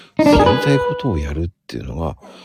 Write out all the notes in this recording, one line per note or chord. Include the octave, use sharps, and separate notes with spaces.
D#4
D4
A#4
G#4
B4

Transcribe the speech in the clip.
やりたいことをやるっていうのが、